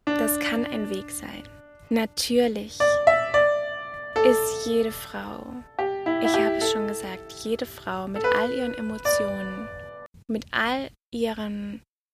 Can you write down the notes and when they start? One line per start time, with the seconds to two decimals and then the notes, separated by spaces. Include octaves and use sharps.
0.07 D4
2.80 D5
3.07 E5
3.34 D5
4.16 A4
5.79 G4
6.06 E4
6.25 E4
6.34 G4
6.61 A4
8.16 A4
8.24 B4
9.05 D5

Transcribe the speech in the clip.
das kann ein Weg sein. Natürlich ist jede Frau, ich habe es schon gesagt, jede Frau mit all ihren Emotionen, mit all ihren